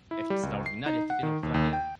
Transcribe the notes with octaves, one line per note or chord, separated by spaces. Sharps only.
E4
G3
C#2
C7
D#4
F#5
D#3
D#2
D#2
G5